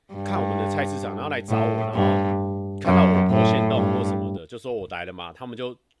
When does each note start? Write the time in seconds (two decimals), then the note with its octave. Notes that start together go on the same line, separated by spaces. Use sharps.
0.14 G2
1.49 A2
1.95 G2
2.85 F#2
3.30 A2
3.75 G2